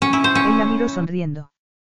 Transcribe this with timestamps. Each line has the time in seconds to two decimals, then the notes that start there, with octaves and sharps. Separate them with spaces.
0.02 C#4
0.13 E4
0.24 C5
0.35 C#4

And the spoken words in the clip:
Él la miró sonriendo.